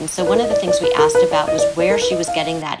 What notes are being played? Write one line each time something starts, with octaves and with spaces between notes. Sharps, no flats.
D5
B4
A#4
D#5
D5
D5
B4
A#4
B4
D5
D#5
D5
D5
A#4
B4
D#5
F5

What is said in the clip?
And so one of the things we asked about was where she was getting that